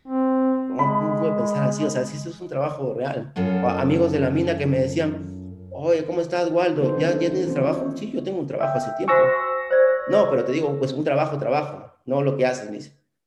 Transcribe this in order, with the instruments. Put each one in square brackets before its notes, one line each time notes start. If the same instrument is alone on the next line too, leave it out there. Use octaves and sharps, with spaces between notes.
[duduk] C4
[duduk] G#3 [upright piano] B5
[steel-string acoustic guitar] F#2 F4 A4 F#5
[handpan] D#3 F3 B3 D#4 A4 C5
D#3 F#3 B3 C#4 D4
E3
D#3 A#3 C4 C#4 F#4 C5
A#3 F4 C#5 D#5 E5
[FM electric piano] E5 G5
[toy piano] F#4 C5 G#5 [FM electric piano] C#6 E6 A#6
[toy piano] C5 D5